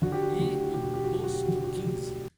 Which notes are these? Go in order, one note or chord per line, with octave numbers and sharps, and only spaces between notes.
D3 F#4
G4
F#4
G4
D2 F#4
G4
F#4
E1 G4
F#4
G4
F#4
F#3 G4
F#4
G4
D3 F#4
G4
F#4
G4
D2 F#4